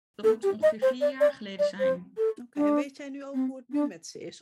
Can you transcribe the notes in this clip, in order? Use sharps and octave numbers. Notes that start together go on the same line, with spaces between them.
A4
G4
D#5
C5
D5
D5
D5
C5
A4
D4
C4
D4